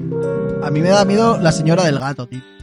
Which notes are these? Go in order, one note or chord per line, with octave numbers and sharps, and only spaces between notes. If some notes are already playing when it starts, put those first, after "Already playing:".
Already playing: C3 E3
A#4
C#5
C#3 G3 A#3
C#3 G3 A#3 C5
C#5
F5
C#3 E3 G#3 E5
C#5
C#3 E3 G#3 C#5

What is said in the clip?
A mí me da miedo la señora del gato, tío.